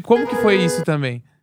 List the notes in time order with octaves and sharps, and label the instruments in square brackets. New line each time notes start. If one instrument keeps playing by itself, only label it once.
[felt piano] A#3 [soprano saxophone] G#4
[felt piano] B3 [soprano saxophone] A#4
[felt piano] A#3 [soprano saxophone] G#4
[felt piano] B3